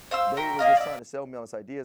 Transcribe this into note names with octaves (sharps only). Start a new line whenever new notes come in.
C5 F5 C6 E6
F#4 A#4 E5 G5
A#3 D#5 F5
D5 E5